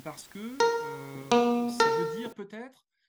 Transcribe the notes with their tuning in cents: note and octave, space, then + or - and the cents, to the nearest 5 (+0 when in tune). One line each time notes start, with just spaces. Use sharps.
A#4 -10
A#3 +45
A#4 -45